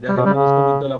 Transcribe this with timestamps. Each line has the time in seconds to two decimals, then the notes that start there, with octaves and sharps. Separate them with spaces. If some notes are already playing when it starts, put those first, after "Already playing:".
0.08 G3
0.17 B2
0.25 G3
0.34 C#3